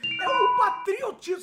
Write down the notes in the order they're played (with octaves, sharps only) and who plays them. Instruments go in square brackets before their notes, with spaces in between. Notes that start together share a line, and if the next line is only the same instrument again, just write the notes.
[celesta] F7
D7
F#6
C6
B5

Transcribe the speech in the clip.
É o patriotismo.